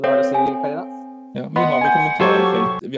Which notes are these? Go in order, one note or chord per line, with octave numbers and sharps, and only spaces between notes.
C4 A4 C#5 F5
G#5
B3 D#5 F#5 B5 C6
G#5 G6
F#3 F4 G4 A4 C5 C#6 G#6